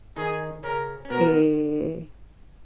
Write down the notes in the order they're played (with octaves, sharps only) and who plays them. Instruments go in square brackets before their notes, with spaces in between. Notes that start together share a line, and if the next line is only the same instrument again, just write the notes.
[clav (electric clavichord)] D#3 D#4 [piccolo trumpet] G#4
[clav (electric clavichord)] C#3 C#4 [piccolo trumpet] A#4
[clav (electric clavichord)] C#4
[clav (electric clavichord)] B2 B3 [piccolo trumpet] A#4
[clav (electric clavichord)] B3